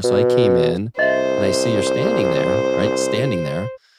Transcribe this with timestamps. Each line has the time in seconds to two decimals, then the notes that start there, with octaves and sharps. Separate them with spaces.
0.04 B2
0.99 C2 C5 D#5 E5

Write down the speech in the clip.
So I came in and I see her standing there, right? Standing there.